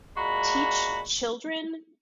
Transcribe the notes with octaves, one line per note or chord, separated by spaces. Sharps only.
A#2 G#3 F#4 A#5 B5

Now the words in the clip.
teach children